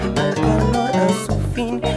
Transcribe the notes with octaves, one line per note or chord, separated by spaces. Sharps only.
D3
D#3
B4
G4
F#3
A3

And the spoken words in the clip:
al calor a su fin,